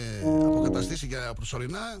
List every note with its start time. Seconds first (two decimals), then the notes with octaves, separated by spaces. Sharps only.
0.23 D#3 D#4
0.60 F#2